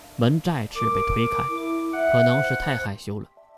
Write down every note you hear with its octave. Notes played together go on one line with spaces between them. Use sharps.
A#4 D6
E4
E5 F#5
C5